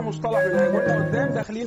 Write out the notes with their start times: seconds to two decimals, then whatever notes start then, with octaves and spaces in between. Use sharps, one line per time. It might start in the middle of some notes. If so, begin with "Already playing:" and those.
Already playing: D#3
0.33 C#5
0.53 G3 C5
0.72 F3 C#5 D#5
0.86 D#3
0.99 D#3
1.12 C#3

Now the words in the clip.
مصطلح من اللي هيقول لنا قدام داخلين